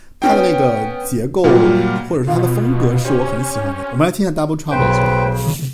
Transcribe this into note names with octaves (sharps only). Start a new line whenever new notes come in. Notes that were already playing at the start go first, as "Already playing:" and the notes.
B3 C#4 G5
A#2 F#3 G3 F4
B2 F4 F5
C#4 G4 C5
B1 C#3 B4 C5 G5